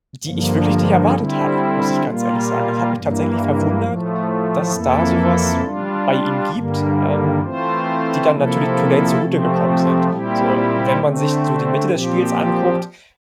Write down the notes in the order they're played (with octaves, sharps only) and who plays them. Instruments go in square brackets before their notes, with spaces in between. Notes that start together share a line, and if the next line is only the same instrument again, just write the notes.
[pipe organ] G2 D3 F3 A#3
D3 G3 C4 E4
A#2 G3 A#3 F4
G2 E3 A#3
A2 F3 A3
F2 E3 A#3 E4 A4
G3 D4 F4
G2 D3 G3 A#3
E3 A3 C4 F4 C5
C3 F3 A#3 E4 A4
C3 F3 A3 C4
A#2 G3 C4 E4 G4
D3 A3 C4
A#2 F3 C4 G4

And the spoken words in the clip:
die ich wirklich nicht erwartet habe, muss ich ganz ehrlich sagen. Das hat mich tatsächlich verwundert, dass es da so was bei ihm gibt, ähm, die dann natürlich Tulane zugute gekommen sind. So, wenn man sich so die Mitte des Spiels anguckt,